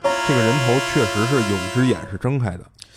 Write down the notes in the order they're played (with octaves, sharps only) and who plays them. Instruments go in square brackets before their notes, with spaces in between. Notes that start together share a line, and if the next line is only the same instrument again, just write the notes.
[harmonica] E4 F4 [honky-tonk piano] C#5 A#5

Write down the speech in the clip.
这个人头确实是有一只眼是睁开的。